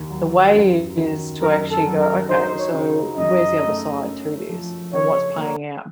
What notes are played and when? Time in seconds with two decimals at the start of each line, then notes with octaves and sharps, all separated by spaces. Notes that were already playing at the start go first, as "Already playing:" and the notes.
Already playing: D#2 D#3
0.10 F#3
0.54 F#2
0.97 D#3
1.41 F#2 A#4
1.70 A4
1.86 F#3
2.00 A#4
2.29 D#4 C5
2.58 C#5
2.73 C#3
3.17 F#2 D#5
3.62 A3
4.05 C#4
4.49 F3
4.93 C#3 C#5
5.37 A#3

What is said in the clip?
the way is to actually go okay so where's the other side to this? And what's playing out?